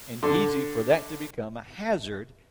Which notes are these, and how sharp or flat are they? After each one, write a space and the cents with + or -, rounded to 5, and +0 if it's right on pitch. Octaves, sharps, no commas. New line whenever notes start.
D3 +0 C6 +0